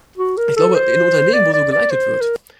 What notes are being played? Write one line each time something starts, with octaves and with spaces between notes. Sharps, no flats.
F#4
A#4
A4
C5
D5
D5
D5
C5
A#4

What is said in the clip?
Ich glaube, in Unternehmen, wo so geleitet wird,